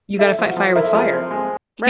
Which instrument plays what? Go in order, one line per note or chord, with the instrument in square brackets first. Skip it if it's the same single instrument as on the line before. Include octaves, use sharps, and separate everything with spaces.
[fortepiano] E4 [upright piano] A4
[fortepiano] F3
[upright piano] F#4
[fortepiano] F3
[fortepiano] E4 [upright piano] A#4
[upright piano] A4
[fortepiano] F3 [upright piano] G#4
[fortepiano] C4
G#3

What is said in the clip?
You got to fight fire with fire, Right.